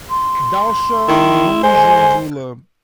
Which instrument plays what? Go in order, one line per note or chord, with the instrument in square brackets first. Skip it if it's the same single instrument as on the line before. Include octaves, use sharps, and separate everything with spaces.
[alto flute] C6
[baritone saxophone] D#3 [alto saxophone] E4
[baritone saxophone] G#3 [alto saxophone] C5 [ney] G#5